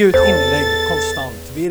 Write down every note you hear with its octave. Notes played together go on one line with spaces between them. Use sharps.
E2 A4 C5 A6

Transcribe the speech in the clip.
ut inlägg konstant. Vi